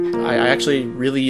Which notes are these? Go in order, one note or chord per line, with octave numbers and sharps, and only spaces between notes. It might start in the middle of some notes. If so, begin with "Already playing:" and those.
Already playing: F3
A#3
F3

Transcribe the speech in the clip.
I, I actually really